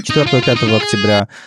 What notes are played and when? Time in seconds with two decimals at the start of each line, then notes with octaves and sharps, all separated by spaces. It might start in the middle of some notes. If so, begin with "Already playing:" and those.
0.10 D#4
0.27 F4
0.43 F4
0.56 D#4
0.68 F4
0.80 G#4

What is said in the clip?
4-5 октября.